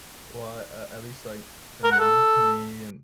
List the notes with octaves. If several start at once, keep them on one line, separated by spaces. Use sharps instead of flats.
A#4
F#5
A4